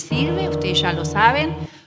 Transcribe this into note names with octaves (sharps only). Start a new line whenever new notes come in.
E2 D3 D#3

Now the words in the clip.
sirve, ustedes ya lo saben,